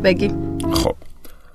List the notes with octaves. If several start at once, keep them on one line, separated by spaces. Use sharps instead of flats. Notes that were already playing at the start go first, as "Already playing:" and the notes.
Already playing: F#2 C#3 E3
F#2 C#3 E3
E3 E4